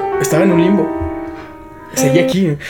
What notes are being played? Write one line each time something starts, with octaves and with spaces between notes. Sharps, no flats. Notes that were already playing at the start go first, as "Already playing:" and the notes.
Already playing: G4 A4
F#4
E4
D#4
C4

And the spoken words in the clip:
estaba en un limbo. Seguía aquí.